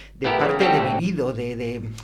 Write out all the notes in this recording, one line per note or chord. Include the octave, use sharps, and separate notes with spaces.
A3 B3 E4 G4 A4 A#4
C#3
G3 C4 F#4 G4 A4
D2